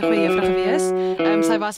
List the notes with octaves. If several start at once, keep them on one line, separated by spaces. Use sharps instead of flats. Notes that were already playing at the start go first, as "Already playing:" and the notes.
E3
E3
F#3
F#3
E3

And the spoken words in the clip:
goeie juffrou gewees. Ehm um, sy was